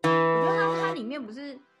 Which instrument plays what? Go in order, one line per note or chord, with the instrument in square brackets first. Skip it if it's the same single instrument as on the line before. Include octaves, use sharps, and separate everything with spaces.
[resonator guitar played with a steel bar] E3